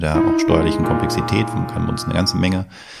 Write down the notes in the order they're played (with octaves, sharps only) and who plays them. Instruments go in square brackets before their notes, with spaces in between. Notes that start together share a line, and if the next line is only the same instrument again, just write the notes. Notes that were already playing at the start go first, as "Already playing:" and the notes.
[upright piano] D#4 [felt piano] E4
[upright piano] G#3
A#2
A#2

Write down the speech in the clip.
der auch steuerlichen Komplexität. Man kann uns eine ganze Menge